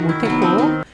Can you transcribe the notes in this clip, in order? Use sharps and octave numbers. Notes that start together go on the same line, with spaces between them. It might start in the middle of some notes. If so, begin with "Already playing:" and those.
Already playing: D#3 F#4
E4
F#3 B3
C4
D#3 C4